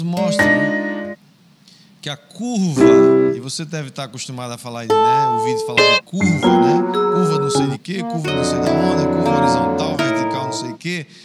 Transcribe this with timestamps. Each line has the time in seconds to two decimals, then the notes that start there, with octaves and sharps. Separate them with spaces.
0.17 G#3 D5
0.39 G#3 D4 D#4 F4 A#6
2.76 C3 G3 E4
4.90 A4
5.78 G#4 C5 D5 D#5
6.20 G2 C7
6.43 F#3 A#3 B3 F4 G5
6.94 G#4 E6
7.55 C#3 G4 G#5
7.95 A#3
8.24 F2 D3 F#3 F#4 D#5
8.66 E4
9.26 A#3
9.99 A2 D#4 E4 A#4